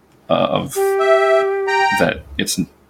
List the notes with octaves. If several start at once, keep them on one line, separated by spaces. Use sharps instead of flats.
G4
E5
G5 A#5